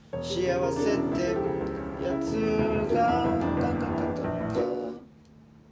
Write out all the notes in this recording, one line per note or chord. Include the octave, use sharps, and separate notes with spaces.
E1 C#5
G3
C#3
C#3 A#4
C#3 D4
E4
E1
C#2 E4
F3 A4
G4
C#3
C#2
C#4
C#4
C#3 E4
E1
E1
D2
D2
E1
F2 E4
G1 E4
F2 D4
G1
A#3
E3
E3
A#1
A2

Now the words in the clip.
幸せってやつがガガガガガ